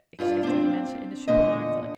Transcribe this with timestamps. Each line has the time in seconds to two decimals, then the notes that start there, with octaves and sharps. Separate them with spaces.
0.19 G2 F4 F#4 D5
0.43 C4 D4
1.28 E2 A#2 D3 D#5